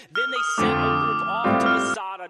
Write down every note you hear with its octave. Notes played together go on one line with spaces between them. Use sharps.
F6
D#6
F2 D3 F3 A3 D6
A2 G3 C4 F4
F6